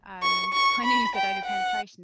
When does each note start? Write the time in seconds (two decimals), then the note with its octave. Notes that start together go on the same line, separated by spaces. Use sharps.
0.23 C#6
0.54 C#6
0.85 B5
1.15 G5
1.46 F#5